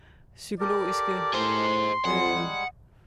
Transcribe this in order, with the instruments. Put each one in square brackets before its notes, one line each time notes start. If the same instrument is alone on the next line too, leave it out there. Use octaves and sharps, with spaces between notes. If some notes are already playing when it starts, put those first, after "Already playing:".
[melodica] G4 A4 A#4 [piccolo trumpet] D5
[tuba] A2 [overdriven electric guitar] G#4 C5 [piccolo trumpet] C6
[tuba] F2 [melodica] G3 G#3 G#4 [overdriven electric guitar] F#5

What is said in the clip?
psykologiske øh,